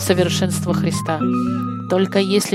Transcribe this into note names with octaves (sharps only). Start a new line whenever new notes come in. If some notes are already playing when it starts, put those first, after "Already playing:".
Already playing: G2 D#6
D#3 G3
G2
D#3 G3
A2 C6
D#6
F#3 B3 E6
D#6
A2 E6